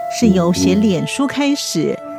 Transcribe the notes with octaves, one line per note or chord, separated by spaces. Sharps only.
F2
F#2